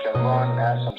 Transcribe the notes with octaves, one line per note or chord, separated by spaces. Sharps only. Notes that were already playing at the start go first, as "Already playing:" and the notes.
Already playing: C#5
B2 A#3 D#5
A#4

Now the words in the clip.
can run and has some